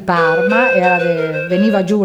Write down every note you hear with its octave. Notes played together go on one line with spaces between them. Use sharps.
B4
C5
C5
B4
A#4
C5
C#5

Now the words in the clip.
Parma, era de- veniva giù